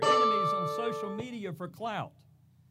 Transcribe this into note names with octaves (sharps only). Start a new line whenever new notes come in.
A4 D5